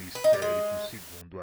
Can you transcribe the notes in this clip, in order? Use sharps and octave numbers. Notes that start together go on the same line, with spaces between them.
B4
D#4
G3
G#3